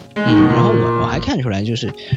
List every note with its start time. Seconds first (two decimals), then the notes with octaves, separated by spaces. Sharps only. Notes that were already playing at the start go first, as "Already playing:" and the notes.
0.16 G#3
0.27 D#3
0.38 B2
0.50 A#2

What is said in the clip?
嗯，然后我我还看出来，就是，